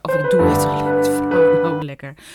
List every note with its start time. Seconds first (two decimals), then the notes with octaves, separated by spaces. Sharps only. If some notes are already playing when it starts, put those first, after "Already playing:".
0.08 C5
0.24 B4
0.39 G2 D3 A3
0.86 B4
1.31 B4